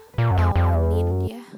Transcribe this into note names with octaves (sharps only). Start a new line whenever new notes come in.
A#2
F#2
F2
F2
E2
F2
F#2